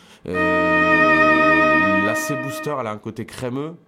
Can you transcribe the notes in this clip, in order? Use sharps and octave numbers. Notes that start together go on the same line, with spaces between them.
D#4 D#5